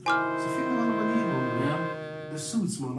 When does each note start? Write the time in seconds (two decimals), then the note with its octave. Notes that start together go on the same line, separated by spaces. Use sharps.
0.06 D#3 E4 C5 G#5 D6 F6